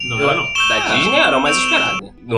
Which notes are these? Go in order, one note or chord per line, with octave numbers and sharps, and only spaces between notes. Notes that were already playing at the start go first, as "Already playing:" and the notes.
Already playing: D7 F7
C#6 E6 G6 E7 G7
C#6 E6 G6 D7 F7
E7 G7